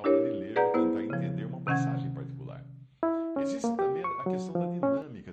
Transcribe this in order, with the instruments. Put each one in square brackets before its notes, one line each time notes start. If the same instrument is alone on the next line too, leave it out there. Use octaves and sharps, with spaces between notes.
[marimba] D4 E4 G4 A#4 C#5
G#4 B4 D5 F#5 A#5 G6
B3 E4 C5
C#3 F3
C3 D#3 C#4 F#5 G#6
[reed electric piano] E4
C#4
A#3
G4
C#6
F#3
F3
C#4